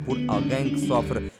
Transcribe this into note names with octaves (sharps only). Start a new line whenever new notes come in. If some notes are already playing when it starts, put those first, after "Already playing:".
Already playing: D2 D3
B3
D2 D3 C#4
D4
C#4
G3
D2 D3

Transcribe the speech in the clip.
por alguém que sofre